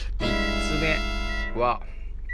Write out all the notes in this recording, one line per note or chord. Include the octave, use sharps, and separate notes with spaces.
G2 G#3 E4 E5 F5